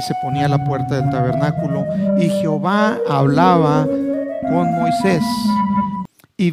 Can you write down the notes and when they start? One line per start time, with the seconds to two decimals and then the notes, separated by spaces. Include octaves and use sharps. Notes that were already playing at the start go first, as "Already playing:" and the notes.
Already playing: F#5
0.32 D3
0.42 C#3
0.61 C#3
0.80 C3
0.99 C#3 F5
1.14 C#3
1.28 D#3 E5
1.43 E3
1.57 F3 D#5
1.70 D#5
1.76 F#3
1.85 D#5
1.95 G3 D5
2.71 D5
2.85 A#4
3.00 B4
3.15 B4
3.28 C4 B4
3.43 C#4 A#4
3.56 B4
3.66 C4
3.72 C#5
3.85 C#4 C#5
4.00 C#5
4.14 D#5
4.28 E5
4.42 C4 F5
4.62 A#3
4.71 F5
4.81 B3
5.00 B3 B5
5.13 A3
5.18 A#3
5.38 G#3
5.56 G3
5.70 G3
5.76 F#3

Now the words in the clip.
se ponía a la puerta del tabernáculo y Jehová hablaba con Moisés. Y